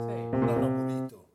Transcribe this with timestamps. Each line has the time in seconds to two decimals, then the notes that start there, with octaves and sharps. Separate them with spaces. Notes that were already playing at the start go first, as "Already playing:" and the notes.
Already playing: A#2
0.33 C3
0.42 A#2
0.56 C3